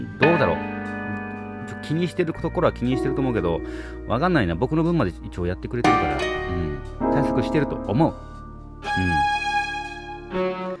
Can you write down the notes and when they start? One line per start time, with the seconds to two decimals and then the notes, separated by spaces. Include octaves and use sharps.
0.23 G#3 A#3 B3 D4 A4 D#5
2.92 D#4 E4 F#4
5.84 G#3 D#4 F4 G4 D5 F#5
6.19 F#4 D#5
7.00 A#3 C4 D#4 E4 G#4 A#4
8.84 G#5
10.32 F#3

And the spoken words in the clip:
どうだろう。気にしてるところは気にしてると思うけどわかんないな。僕の分まで一応やってくれてるからうん。対策してると思う。うん。